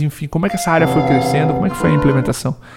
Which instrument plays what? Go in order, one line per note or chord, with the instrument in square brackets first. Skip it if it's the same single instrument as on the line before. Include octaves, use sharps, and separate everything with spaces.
[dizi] F5
[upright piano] E1 [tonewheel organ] C3 B3
[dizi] F4
[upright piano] D3 A3 [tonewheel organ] B4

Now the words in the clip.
Enfim, como é que essa área foi crescendo? Como é que foi a implementação